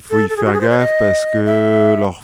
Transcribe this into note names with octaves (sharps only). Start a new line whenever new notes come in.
A4
A4
G#4
F#4
G#4
C5
C#5
D#5
E5